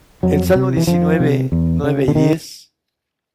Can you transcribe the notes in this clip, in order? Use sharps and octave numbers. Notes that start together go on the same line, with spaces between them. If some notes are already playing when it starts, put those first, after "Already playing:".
F2 F#3
C3
E3
F2 F3
C3
E2
C#3
D3
D#3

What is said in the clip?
El Salmo 19, 9 y 10